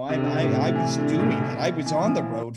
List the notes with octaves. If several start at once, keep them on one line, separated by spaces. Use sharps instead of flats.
C3
D3
C3
A2
E3
D3
A2
B2
B2
E3
F3
E3